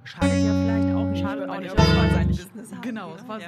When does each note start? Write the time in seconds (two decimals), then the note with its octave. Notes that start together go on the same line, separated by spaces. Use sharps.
0.22 F#2 C#4
1.78 D2 G2 D#3 F3 A4